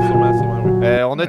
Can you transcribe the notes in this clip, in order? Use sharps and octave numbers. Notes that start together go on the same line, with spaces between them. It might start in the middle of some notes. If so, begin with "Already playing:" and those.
Already playing: A#2 F#3 G#5
A#2 G#5
A#2
F#3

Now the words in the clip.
Ah, sûrement, sûrement, oui. Euh, on a Ouais.